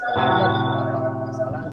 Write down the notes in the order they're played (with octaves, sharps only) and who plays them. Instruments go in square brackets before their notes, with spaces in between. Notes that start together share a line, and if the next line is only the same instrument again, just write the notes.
[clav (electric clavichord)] A2 C3 F#3